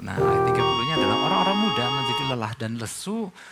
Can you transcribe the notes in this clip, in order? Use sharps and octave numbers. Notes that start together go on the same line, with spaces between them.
E1 F4 G4
A#5 C#6
C4 D#4 F#4 G#4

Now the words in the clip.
Nah ayat 30-nya adalah orang-orang muda menjadi lelah dan lesu,